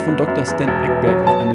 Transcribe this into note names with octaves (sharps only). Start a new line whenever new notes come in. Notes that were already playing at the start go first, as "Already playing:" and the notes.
Already playing: F#2 E3 A3
B3
F#2
E2
E1
B2
F#3
B2 A5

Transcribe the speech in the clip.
von Dr. Stan Eckberg auch eine